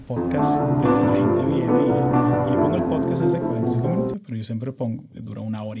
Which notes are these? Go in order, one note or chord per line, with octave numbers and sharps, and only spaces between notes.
F2
D3 A3 D4
C2
C3 F3 B3 D4
G2
F3 A3
E3
B3 D4 F4 A4
C2
B2 B3 D4
G2
F3 A3 E4
F2
C3 F3
F3
A3 E4
B2
G3 C4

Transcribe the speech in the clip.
podcast, que la gente viene y, yo pongo el podcast es de 45 minutos, pero yo siempre pongo, dura una hora